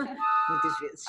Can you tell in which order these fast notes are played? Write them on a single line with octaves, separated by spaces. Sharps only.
A5 D#6 E6 F#6